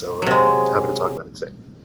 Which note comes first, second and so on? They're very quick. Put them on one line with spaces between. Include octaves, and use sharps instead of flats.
F#3 C3 G#3